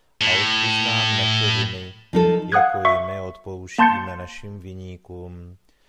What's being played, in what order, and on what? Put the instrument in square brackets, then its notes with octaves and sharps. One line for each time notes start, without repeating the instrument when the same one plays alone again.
[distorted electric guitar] A2
[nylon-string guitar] F3 D#4 A4
[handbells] F5 F#5 D#6 F#6 G#6
E5 C#6
A#3 A5 C6 G6 A6 C#7